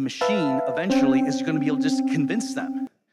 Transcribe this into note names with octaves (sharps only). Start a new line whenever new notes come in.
B4 E5 F5 A5
C4 C#4 G5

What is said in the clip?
machine eventually is going to be able to just convince them